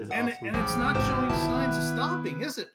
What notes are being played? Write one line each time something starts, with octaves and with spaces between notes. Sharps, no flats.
F#5
A1 C#3 F3 G4
F1 G#3 C4
A1 G#2 B2 C5 E7
G1 B2 D#3 B3 E4 A5
D#3 B4